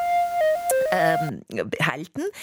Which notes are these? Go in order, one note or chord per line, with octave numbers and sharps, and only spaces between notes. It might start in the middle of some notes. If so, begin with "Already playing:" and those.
Already playing: F5
D#5
F5
C5
D#5
F5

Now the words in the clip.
ähm, behalten